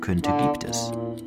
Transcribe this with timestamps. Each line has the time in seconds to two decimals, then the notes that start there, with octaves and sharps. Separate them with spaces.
0.24 D3
0.67 A#2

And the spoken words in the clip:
könnte, gibt es.